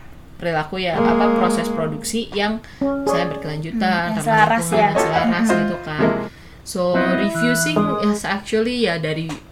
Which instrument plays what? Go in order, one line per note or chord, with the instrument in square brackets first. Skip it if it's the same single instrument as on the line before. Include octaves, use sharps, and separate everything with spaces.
[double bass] G#3 A#3
[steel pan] C#4
G#4 C#5 D5
[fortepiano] F#3 G#4
F4 G4 A4 C#5 D#5
D#5 F5 F#5 G#5
F4 C5 D#5 E5
C3 F3 G#3 A#3 E4
[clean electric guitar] F#3 B3 C4 [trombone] E4 [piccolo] D#5
[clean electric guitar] E3 [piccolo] F#6
[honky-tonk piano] G#3 [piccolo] D#6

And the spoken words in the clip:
perilaku ya apa proses produksi yang misalnya berkelanjutan Hmm, yang ramah selaras ya. yang selaras Mhm. gitu kan so refusing is actually ya dari